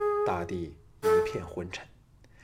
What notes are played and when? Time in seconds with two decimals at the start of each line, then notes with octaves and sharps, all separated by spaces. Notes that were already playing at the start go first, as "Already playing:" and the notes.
Already playing: G#4
1.03 A4